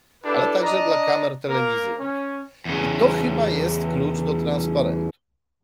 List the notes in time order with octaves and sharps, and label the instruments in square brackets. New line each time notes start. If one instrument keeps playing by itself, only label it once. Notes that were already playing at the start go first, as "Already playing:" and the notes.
[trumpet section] D4 E4 G4 A4 B4
D4 D5 D#5 A#5
A#3 A#4
C#4
[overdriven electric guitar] E2 C#3